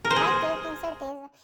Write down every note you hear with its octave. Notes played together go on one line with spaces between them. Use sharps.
A#4
C5
G#4